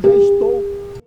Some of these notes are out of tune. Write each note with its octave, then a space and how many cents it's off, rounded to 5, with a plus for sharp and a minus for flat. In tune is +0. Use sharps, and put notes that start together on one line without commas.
G4 +40